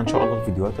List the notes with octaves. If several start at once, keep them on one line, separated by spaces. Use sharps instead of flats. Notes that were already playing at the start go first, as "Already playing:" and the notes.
D#4
G4
C#5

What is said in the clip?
إن شاء الله الفيديوهات